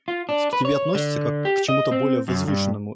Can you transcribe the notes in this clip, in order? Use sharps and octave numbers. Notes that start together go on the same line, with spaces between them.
F4
D4
B4
C#5
D3
G4
D#5
C4
F#2
G2